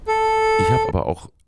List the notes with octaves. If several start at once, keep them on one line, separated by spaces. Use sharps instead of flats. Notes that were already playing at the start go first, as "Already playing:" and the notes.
A4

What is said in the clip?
Ich habe aber auch